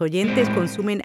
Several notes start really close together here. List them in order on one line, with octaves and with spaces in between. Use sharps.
G#3 C4 A2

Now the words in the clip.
oyentes consumen